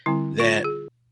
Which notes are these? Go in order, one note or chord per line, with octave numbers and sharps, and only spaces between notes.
D3 G3 C4 E4
F4
G#4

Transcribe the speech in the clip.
that